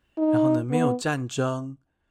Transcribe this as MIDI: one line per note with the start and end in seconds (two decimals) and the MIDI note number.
0.18 0.57 63
0.71 0.94 59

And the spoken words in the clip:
然后呢，没有战争，